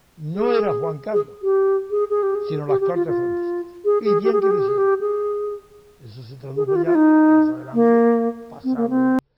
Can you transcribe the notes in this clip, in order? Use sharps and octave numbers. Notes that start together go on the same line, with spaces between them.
G#4
G#4
G4
G#4
G#4
G4
G#4
G4
G4
F4
F4
G#4
G#4
G4
G#4
G4
G#4
G4
G#4
G4
G#4
G#4
G4
F4
F4
D#4
A#3
C4
A#3
C4